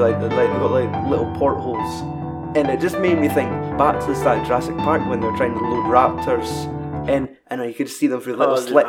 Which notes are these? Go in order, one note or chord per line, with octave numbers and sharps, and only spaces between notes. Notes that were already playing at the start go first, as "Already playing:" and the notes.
Already playing: G2
D3 D5
G2 A4
B4
G2 D5
D3
E2 G5
E2
E2
E2
B5
E2 A5
D3
E2
E2
E3 G5
E3
D5
G2 E5
E5
E3 G5
B4
D3 A4
D2
D5
D3 B4
G4
D2
A4
E3 A5
E3
G2 A5
G2 A5
E2 B5
E3
B5
E2 A5
B5
E2 G5
A5
E2
A5
E2
A4
D3
D3
D2